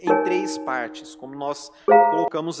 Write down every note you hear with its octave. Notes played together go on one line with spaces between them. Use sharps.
D#4 A#4 C#5 G#5
G#4 C5 F5 A#5